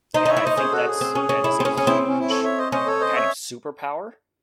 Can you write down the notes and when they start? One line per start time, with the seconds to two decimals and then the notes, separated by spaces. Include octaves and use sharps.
0.14 D#4 C5 D#5
0.26 D#4 C#5 E5
0.37 E4
0.44 D#4 C5 D#5
0.57 C#4 G#4 C5
0.71 F#4 A4
0.87 G#4
1.01 C4
1.15 C#4
1.29 C#4
1.44 E4
1.60 C4
1.65 C#4
1.77 C#4
1.87 C4 E4
2.08 C#4
2.19 E4
2.30 A4 C#5
2.44 C#5 E5
2.58 C5 D#5
2.72 C#4 C5 D#5
2.86 A4 C#5
3.01 C5 D#5
3.15 C#5 E5